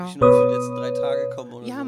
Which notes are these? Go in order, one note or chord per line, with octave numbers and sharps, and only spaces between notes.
B2 B4 C#5 D#6